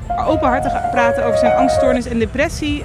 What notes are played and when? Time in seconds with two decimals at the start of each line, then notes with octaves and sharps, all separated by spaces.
0.10 F5
0.28 D#5
0.47 F#5
0.66 F5
0.76 F#5
0.84 F5
0.96 C#5
1.21 D#5
1.33 D#5
1.46 F#5
1.58 F5
1.68 D#5
1.77 C#5